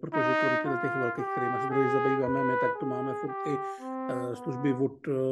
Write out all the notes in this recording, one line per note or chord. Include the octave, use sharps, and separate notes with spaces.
D#4
F4
G4
G#4
B4
G#4
G4
C4
B3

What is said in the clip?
protože krom těch velkých, kterými se tady zabýváme my, tak tu máme furt i eh, služby od eh,